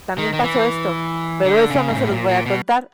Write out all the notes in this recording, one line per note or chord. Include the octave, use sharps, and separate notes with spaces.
D#3
D#3
E3
D3
C#3
G#2
A2
B2
A#2
A#2
B2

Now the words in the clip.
también pasó esto, pero eso no se los voy a contar,